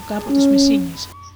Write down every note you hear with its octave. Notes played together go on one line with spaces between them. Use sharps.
D5
G#4
C#4